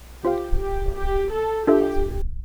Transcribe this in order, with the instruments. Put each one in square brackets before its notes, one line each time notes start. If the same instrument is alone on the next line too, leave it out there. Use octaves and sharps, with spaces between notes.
[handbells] F4 C5 F5 [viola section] G4
[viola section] G4
G4
A4
[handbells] D4 F4 A4 E5 [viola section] G4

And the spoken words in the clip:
Home cooked barbecue, Oscar